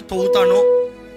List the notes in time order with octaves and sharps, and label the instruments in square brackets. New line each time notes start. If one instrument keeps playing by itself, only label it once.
[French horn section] B4